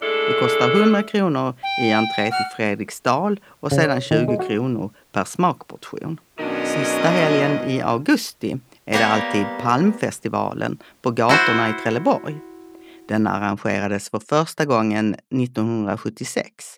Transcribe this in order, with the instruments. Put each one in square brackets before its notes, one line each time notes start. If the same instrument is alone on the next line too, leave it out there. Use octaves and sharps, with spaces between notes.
[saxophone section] G#3 A3 D4 E4 A4
[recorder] G5
[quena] F#5 [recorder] F6
[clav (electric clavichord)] C#3
C#5
D#3
G#3
F#4
[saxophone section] B2 A#4 [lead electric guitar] D#3 D4 [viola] F#3 C#4 [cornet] D#5
[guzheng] G3 A#3 B3 G4 A#4 C#5
[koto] E4 F#4 C5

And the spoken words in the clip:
Det kostar 100 kronor i entré till Fredriksdal och sedan 20 kronor per smakportion. Sista helgen i augusti är det alltid Palmfestivalen på gatorna i Trelleborg. Den arrangerades för första gången 1976